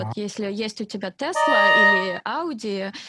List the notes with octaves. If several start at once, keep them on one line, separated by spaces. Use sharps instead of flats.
D5 D#5 A#5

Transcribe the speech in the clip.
вот если есть у тебя Tesla или Audi,